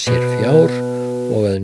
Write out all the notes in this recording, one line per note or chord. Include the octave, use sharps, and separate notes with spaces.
B2